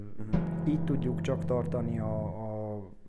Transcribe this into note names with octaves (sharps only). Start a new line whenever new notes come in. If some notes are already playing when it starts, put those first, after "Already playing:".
F#1 E3 F#3 G#3